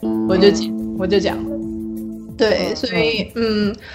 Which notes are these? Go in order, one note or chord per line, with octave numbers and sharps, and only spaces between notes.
A3 E4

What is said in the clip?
我就讲我就讲了，对，所以嗯，